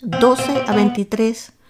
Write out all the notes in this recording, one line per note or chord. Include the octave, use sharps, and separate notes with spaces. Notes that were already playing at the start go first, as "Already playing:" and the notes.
C4
C4
C4
B3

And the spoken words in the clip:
12 a 23.